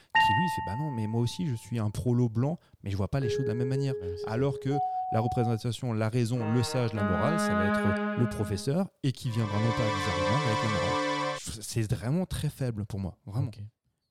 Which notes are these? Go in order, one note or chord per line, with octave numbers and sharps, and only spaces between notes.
A5 A#6 F7
G#4
F#5
D#3
G#3
D3 C5 B5 C#6 D6 A6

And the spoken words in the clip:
qui lui fait bah non, mais moi aussi je suis un prolo blanc, mais je vois pas les choses de la même manière. Ouais, Alors que la représentation, la raison, le sage, la morale, ça va être le professeur et qui viendra non pas avec des arguments, mais avec la morale. C'est vraiment très faible pour moi, vraiment.